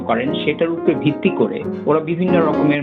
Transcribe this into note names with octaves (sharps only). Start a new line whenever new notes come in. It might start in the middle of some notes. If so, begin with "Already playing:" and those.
Already playing: F#2 F3
A#2 F3 G#3 D#4
F4
D#4
B2 G#3 C#4
D#4
C#4 F4
G#2 F#3
G#2 F3 G#3 C#4 F4
D#4
C#4
F4